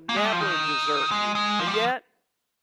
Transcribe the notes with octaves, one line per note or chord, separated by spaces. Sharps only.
A#3
G#3
G3
F3
D#3
G#3
G#3
F3
G3
F3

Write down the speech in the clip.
never desert you. And yet,